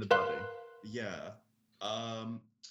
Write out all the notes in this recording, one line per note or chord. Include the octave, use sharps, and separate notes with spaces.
A#4 B4 F5 C6 F#6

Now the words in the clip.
the body. yeah. Um,